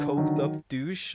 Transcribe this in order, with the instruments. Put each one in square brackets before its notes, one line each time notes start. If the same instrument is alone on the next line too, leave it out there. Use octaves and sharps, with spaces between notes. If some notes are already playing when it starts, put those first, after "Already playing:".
Already playing: [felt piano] D3
[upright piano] D#3 [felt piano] F#3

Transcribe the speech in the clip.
coked up douche.